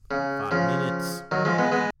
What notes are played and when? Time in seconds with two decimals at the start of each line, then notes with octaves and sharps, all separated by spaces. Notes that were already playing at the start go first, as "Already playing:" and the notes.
0.11 C#3
0.51 C#3 F3
1.31 D#3 F#3
1.45 F3 G#3
1.58 G#3 B3
1.72 G#3 B3